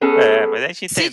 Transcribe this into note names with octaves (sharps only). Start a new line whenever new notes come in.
B3 C#4 G#4 A4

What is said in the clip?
É, mas a gente entendeu.